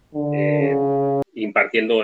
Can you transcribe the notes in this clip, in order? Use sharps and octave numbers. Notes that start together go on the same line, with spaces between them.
D3
C#3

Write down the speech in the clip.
eh, impartiendo.